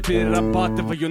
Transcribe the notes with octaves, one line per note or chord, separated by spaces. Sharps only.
A2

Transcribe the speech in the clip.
перерабатываю,